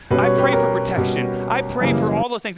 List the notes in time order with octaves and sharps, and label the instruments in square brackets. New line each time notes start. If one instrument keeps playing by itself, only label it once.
[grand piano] B2 G3 C#4 B4
C#5
G4 B4
A#4 C#5
B2 G3 C#4
F#2 C#3 E3 G3 A#3